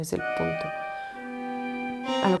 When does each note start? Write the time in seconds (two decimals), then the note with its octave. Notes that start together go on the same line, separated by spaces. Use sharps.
0.19 D5 D#5 F#5
0.55 G5
1.14 B3 G4 G5
2.05 C4 A#5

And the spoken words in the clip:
es el punto. A lo